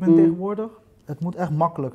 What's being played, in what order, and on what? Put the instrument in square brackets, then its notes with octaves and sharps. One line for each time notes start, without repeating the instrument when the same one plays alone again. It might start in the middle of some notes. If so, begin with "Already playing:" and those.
[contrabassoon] E3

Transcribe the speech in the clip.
ben tegenwoordig, het moet echt makkelijk.